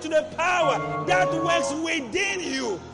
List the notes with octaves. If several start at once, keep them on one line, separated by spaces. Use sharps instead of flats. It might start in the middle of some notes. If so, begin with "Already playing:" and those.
D3 D#3 F5 C#6
C#5 C#6
C#4 C6